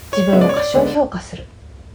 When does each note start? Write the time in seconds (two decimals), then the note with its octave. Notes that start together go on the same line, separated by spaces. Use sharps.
0.13 C#5
0.33 C#3 G#3 B3 E5
0.41 D5
0.49 C#5
0.56 D5
0.74 D3 G#3 B3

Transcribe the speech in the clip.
自分を過小評価する